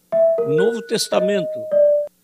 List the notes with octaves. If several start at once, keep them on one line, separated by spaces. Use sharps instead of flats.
E5
A#4
F#6
D#5
D5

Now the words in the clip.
no Novo Testamento,